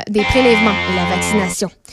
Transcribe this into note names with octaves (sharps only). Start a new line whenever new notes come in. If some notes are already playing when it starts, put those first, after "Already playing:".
F2 C4